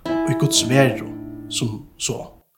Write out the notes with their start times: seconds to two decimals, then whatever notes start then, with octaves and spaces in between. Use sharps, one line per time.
0.06 E4 F4 G#5
0.54 A2 D4 D#4